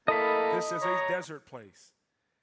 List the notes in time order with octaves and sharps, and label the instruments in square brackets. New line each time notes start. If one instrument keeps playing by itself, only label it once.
[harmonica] A#3 E4 A4 [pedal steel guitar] D#5 B5
[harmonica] C#5 A#5